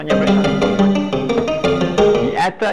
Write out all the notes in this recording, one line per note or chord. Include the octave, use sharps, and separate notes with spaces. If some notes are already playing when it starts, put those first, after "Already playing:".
C2 C5 D#5
G3 D5 F5
C2 D5 F5
G2 D5 F5
G3
D4
C3
A#3
D#4
F2 D5 F5
F3
G#3 G4 A#4
A#2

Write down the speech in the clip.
он не обращал никакого внимания. И это